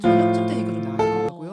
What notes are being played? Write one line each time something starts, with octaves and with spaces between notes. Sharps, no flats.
A2 F3 F4
A4